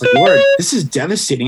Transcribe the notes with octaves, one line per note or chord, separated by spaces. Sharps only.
B4
F5
C#5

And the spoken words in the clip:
Like, Lord, this is devastating.